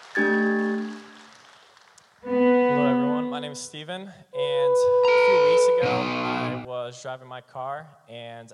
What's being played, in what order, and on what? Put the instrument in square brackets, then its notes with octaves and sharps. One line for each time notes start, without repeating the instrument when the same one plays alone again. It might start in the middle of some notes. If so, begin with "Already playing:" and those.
[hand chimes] A3 D4 G4 G#6 A6
[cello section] B3
[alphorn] B4
[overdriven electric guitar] A4 A#5
B2 D#4